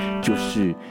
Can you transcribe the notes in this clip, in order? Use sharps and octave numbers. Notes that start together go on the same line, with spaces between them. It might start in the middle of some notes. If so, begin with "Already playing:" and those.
Already playing: G3
B3